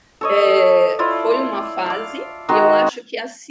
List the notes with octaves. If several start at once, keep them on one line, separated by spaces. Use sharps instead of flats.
A4 C#5 D#5
E4 F4 D5
F5 D6
D#3 G#3 F#4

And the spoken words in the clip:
é, foi uma fase, e eu acho que a,